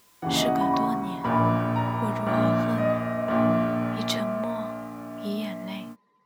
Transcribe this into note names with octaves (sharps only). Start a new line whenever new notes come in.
D#2 C#3 E3 F#5
D#5
F#5
B5
C#6
A#1 A#2 B5
A#5
A#1 A#2
D#5
A#1 A#2